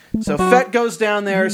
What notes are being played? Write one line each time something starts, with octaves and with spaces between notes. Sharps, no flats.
A3
G3
F#3 F#4